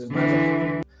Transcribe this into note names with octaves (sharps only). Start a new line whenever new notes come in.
D3 E3